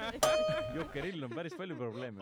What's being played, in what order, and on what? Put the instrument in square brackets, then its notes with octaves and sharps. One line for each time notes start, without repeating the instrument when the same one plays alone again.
[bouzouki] D#5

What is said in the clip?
Jokeril on päris palju probleeme.